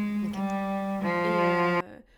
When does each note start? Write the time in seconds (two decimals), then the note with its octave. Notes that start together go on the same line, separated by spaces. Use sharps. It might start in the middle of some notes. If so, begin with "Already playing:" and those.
Already playing: G#3
0.33 G3
1.02 F3